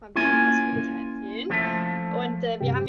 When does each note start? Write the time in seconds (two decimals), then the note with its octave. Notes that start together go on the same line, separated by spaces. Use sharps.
0.16 A#3 C#4 E4 F4 G#5
1.50 F3 A3
2.61 G2 C3 G4